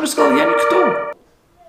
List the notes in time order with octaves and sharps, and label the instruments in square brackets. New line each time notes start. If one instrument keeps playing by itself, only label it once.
[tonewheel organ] A#4 D5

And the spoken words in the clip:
сказал, я никто.